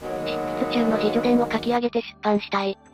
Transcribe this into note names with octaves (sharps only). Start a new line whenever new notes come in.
B2 D#3 F#3 G#3 A#3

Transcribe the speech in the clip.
執筆中の自助伝を書き上げて出版したい。